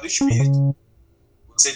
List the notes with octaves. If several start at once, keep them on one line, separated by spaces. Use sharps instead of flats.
C#4
A#2
C#3